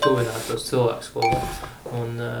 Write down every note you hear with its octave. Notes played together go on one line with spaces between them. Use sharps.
D5 C6 G6
G5 D7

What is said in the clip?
tuvinātu tos cilvēkus kopā. Un